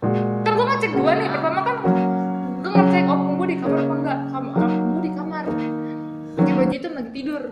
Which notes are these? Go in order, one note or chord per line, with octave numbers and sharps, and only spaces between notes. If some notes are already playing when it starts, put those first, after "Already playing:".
A#2 G#3 F#4
C#3 A#3 F#4
F#3 A#3 C#4 F#4
C#3 F#3 C#4
C#3 A#3 C#4
F#3 A#3 D#4
D#3 A#3 D#4
D#3 F#3 A#3 C#4